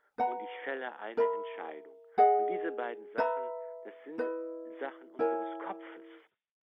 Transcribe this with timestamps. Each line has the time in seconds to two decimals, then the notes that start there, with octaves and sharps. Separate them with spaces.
0.18 B4 F#5 A#5
1.17 A#4 E5 B5
2.18 G#4 D#5 F#5
3.18 B4 E5 A#5
4.18 E4 B4 D#5
5.19 E4 A#4 C#5 G#5